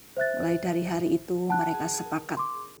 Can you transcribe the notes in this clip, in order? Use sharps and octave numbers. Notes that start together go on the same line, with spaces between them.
C5 E5 F#6 A6
F#5 A5 B5 F#6
C6 D6